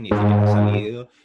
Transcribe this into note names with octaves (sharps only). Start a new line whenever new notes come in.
G#2